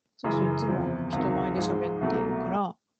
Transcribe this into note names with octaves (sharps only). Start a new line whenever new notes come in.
F#2 C#3 E3 G#3
E2 C3 F3
C#2 C3 D#3 F#3
G#2 F3 G#3
C2 B2 F#3 A3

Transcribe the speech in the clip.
そうそう、いつも人前で喋ってるから、